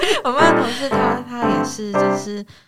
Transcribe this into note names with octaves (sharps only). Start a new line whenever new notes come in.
A#2 G3 C4 D#4 A4
G2 D3 A3 C4
G2 D3 A3 C4
C3 G3 D4 G4 C5